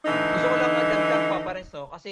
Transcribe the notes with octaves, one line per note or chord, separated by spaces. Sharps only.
D3 E3 D#4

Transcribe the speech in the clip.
Mm. Gusto ko lang nga dagdag pa pa rin, no? Kasi